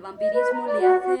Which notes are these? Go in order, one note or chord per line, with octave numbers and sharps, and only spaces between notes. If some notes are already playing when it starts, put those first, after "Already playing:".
D#5
B4
A#5
D5
F#4
F#4